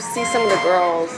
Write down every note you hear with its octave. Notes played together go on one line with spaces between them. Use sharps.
F5 C6